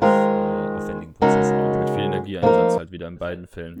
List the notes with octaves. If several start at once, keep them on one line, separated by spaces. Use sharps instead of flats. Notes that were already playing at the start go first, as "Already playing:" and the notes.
D#3 G#3 C4 F4 A#4
C#3 G#3 D#4 F#4 A#4
F3 A#3 D#4 A#4